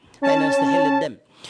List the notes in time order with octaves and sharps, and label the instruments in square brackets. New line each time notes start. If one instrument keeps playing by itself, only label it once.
[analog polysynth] C#4 A5